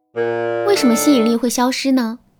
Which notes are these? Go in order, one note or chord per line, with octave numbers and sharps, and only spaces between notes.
A#2
A2 D#3 D4 A4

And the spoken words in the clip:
为什么吸引力会消失呢？